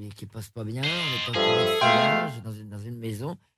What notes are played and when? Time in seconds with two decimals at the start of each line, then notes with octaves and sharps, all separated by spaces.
0.84 C5 D#5
1.34 G2 F3 G#4 A4 E5
1.81 B2 G#3 A3 F5 G5 C6